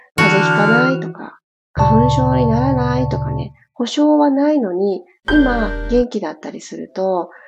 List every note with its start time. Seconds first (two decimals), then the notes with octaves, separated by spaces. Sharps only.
0.18 D3 E3 F#4 F6
1.77 D2 A#2 C#3 D5 A5 C#6
5.28 E1 G2 D4 A#4 G6